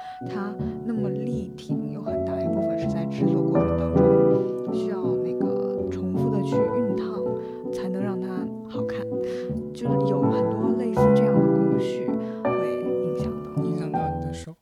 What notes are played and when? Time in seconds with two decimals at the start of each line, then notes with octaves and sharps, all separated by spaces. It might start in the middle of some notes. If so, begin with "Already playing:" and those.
Already playing: F#5
0.21 B2 F#3
0.59 D2
0.96 C#3 F#3 B3
1.32 D2
1.69 D3 A3
2.06 F#2 E5
2.31 E5
2.44 E3 A3
2.57 E5
2.81 C#2
3.18 C#3 E3 G3
3.55 E2 D5
3.93 C#3 E3 G3 B3
4.30 B2
4.67 F#3 A3
5.03 B2
5.40 G3 B3
5.77 F#2
6.14 C#3 F#3 A3
6.52 A2 B4
6.59 A4
6.68 B4
6.89 F#3 A3
7.15 B4
7.25 B2 A4
7.63 F#3 B3
8.00 B2
8.37 A3
8.74 A2 B4
9.12 F#3 B3
9.49 D2
9.85 C#3 G3 B3
10.22 A2 A4
10.33 B4
10.43 A4
10.60 F#3 A3
10.97 C#2 B4
11.34 C#3 E3 G3
11.71 B2
12.08 A3
12.45 B2 D5
12.82 F#3 B3
13.19 D2
13.56 D3 F#3 A3
13.94 E2 G5